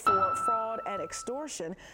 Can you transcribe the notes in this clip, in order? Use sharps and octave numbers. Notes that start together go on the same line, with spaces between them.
E6